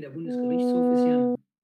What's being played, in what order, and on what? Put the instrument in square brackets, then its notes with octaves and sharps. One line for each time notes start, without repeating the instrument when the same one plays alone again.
[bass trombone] B3